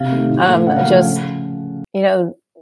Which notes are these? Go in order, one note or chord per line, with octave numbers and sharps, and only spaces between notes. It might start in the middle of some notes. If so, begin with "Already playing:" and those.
Already playing: C3 F5
D#3 A3
A2
A3
C#3 F#5
F5
F3 A3
F5
C#3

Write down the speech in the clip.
um, just, you know,